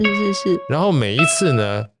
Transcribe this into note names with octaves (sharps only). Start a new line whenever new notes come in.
C#5
E5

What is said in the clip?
是是是。然后每一次呢，